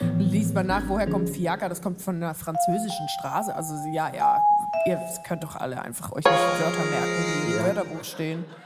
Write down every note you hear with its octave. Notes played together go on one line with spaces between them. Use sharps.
A2 E3 F3 B3 C#5
G#1 C4 D4 G#6
D3 F3 C#4 G#4
F5
G5
G#5
E5
F3 G#3 F4 G#4 A#4 C#5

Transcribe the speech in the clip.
liest man nach, woher kommt Fiaker? Das kommt von einer französischen Straße. Also ja, ja, ihr könnt doch alle einfach euch nicht Wörter merken, die im Ja. Wörterbuch stehen.